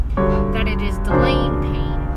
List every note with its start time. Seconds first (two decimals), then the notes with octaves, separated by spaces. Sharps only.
0.17 G2 D3 F#3 C#5
1.09 F2 C#3 F#3 A#3 D4 C5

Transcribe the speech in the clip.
that it is delaying pain